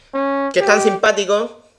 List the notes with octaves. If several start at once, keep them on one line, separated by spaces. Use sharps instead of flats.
C#4
G4